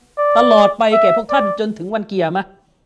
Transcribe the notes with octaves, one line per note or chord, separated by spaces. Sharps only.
D5
E5
D5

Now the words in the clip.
ตลอดไปแก่พวกท่านจนถึงวันเกียร์มะ